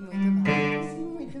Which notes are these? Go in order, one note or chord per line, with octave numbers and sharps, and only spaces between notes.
G3
D3